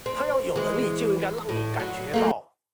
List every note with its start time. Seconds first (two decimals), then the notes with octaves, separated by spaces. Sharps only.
0.06 C4
0.56 E3 G#3
1.49 A2
1.80 F#3
2.14 F#3 A3 A#3